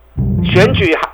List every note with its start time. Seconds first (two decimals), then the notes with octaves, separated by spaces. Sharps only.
0.17 B1 F#2 C#3 G3
0.38 F3
0.52 A2 D3
0.69 G#1 F2